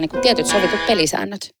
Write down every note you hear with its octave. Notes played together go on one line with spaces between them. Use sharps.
A#2 B3 B4 C5
E3 G#3